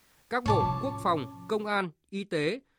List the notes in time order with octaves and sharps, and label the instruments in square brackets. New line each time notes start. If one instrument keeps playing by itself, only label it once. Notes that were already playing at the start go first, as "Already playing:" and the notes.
[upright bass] A2 C3 [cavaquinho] C#5 A5 D6
[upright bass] F3 C#4